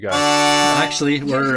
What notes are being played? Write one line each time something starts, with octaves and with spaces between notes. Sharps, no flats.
D3 D4 F#4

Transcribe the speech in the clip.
guys? Actually, we're